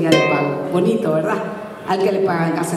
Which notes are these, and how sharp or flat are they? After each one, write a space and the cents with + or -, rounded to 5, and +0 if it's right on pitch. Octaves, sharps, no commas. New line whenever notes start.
F#3 +15 C5 +0 D#5 +0